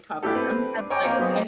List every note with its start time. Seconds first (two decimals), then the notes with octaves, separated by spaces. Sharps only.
0.23 A3 D4 E4 G4 A4
0.35 A3 C4 B4
0.74 D4
0.90 C#5 D#5 G5 G#5 A#5 D6
1.05 A#3 C4 C5 C#5
1.18 F#3 B3 C4 G#4 D#5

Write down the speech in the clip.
cover. Like, Absolutely. I